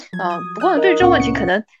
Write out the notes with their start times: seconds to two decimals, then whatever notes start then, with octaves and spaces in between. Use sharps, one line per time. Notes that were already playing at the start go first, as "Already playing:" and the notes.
0.13 F3 F#3 G#6
0.30 D#6
0.60 D#6 F#6
0.75 E4 A#4 D#5
1.00 C2 A2 B3 C#4 F#5 C#6
1.18 C2 C3 C#7